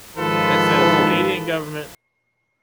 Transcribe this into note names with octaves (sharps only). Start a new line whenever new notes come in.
G#2 D#3 F3 F4 A4 B4